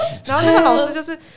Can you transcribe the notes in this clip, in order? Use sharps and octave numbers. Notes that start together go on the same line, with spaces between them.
E4